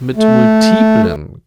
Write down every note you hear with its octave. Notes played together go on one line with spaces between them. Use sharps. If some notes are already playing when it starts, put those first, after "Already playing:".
A3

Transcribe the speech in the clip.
mit multiplen,